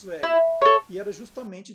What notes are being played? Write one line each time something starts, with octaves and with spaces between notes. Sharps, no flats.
E4
A4 C#5